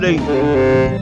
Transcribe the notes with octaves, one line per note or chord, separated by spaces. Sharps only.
D3
C3
D3
C3